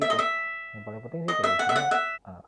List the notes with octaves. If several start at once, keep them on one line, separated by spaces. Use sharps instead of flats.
E5
D#5
E5
D#5
E5
F#5
E5
F#5
E5